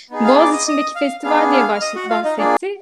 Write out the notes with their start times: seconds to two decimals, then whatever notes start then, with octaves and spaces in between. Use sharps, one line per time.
0.10 B3 D#4 G#4
0.24 F5 F6
0.39 D5 D6
0.53 D#5 D#6
0.67 D#5 D#6
0.96 F5 F6
1.24 B3 D4 G#4 F5 F6
1.53 F5 F6
1.74 F6
1.81 D#5 D#6
1.95 F#4 F#5
2.10 F4 F5
2.24 D#4 D#5
2.38 A#3 D4 F4 G#4 D5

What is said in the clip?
Boğaz içindeki festival diye baş, bahsetti.